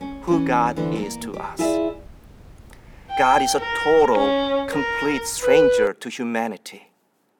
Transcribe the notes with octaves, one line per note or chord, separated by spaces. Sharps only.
C#4
E3 C#4
D3 E3 B3 C5
A#3
G4
E4 F4 G#4 D5 E5
G5
A#4
C#4
A#4
B4